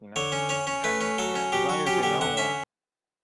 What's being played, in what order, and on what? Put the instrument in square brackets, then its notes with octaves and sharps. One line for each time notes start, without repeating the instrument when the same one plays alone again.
[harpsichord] D3 C#5
C#4
C#4 C#5
C#4
A3 B4
C#4
F#3 A4
C#4
F#3 G4
F#3 F#4
C#4 G4
D3 G4
D3 F#5
C#4 E5